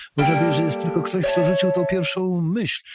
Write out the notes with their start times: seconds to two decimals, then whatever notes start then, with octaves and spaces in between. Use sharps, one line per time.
0.18 G3 A#3 G4 A4
1.23 C#5 E5 A5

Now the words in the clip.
można powiedzieć, że jest tylko ktoś, kto rzucił tą pierwszą myśl.